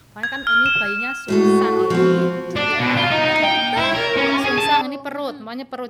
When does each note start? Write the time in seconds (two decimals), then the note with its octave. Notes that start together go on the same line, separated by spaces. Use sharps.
0.23 G#6
0.47 F6
0.66 E7
1.28 A2 G#3 F#4 A4
1.90 F3 B3 C4
2.56 D4
2.80 B2
2.97 F4
3.11 D#4
3.25 D#4
3.44 G5
3.77 E4
3.94 A#4
4.16 C#4
4.44 G#4
4.58 A5